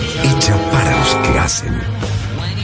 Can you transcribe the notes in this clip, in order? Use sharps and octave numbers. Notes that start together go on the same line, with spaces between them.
G#2 E3
G#2 C3 D#4 F#4 A4 D7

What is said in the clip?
hecha para los que hacen.